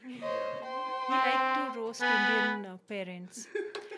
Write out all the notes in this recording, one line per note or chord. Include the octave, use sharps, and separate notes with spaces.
C5 C#5 D#5
C5 G5 C6
C4
B3 B4 G#5 B5